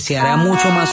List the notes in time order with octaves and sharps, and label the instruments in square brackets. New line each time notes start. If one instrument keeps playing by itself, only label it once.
[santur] A#3
[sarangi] F#4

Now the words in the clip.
se hará mucho más